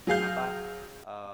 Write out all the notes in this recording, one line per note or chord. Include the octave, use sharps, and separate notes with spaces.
F#3 G#4 F5 G6